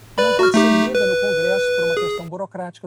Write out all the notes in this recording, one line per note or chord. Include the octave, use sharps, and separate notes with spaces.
B4 D5 B5
F#4 F6
A3 D#4 G4
B4
G#4